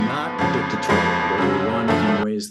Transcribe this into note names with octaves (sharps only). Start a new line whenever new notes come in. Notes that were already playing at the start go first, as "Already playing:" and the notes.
Already playing: G#2 F3 B3
F2 C#3 F3
F2 F3 G#3
F#2 C#3 F#3
F#2 D3 F3 A3
A3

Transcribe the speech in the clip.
not dictatorial, that were run in ways